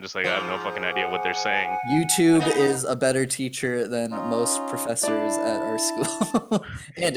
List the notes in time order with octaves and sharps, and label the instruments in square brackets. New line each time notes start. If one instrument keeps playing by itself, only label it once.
[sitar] G#2 F3
[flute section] F#5 G#5
[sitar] A#3 B3 D#4
[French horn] C#4 [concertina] D#4 F4
[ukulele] D4 D5 [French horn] E4 [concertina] A5